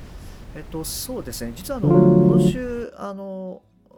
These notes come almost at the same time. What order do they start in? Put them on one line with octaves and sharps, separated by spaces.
D3 F3 F4 F#3 A3